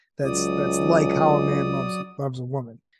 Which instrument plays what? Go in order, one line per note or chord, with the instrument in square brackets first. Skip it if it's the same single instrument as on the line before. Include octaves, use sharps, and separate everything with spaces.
[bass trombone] C#2 [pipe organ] F#3 D5 D#6